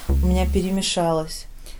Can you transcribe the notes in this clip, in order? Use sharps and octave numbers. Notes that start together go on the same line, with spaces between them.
C#2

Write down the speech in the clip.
у меня перемешалось.